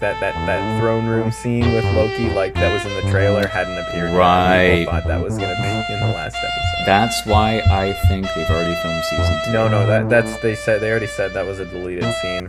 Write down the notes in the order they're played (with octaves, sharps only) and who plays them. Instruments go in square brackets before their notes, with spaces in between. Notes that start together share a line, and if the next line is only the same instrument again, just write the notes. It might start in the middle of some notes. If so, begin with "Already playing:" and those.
Already playing: [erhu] A4
[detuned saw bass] E2
F2
G2
A2
A2
[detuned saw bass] F2 [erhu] G4
[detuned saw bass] G2
F2
E2
[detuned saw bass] F2 [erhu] F4
[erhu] C5
[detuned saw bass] G2
[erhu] E5
E5
[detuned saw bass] F2
E2
E2
E2
F2
A2
[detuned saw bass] G2 [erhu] F5
[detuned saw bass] G2
A2
A2
[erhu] F5
F5
E5
[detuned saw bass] F2
A2
[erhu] D5
[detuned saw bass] A#2 [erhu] E5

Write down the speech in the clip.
that that that throne room scene with Loki, like that was in the trailer, hadn't appeared. Yet, Right. people thought that was gonna be in the last episode. That's why I think they've already filmed season two. no, no, that that's they said they already said that was a deleted scene